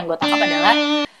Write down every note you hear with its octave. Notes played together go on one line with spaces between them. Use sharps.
D4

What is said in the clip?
yang gue tangkap adalah